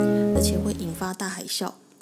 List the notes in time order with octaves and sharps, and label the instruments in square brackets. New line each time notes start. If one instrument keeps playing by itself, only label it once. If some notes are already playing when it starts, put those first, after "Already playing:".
Already playing: [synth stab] B2 C#4 E4 [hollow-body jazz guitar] G#3
[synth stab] E2 E3 C#4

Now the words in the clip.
而且会引发大海啸。